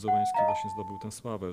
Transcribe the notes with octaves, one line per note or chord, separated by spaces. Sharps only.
F#5
D#5 F5 A#5
A5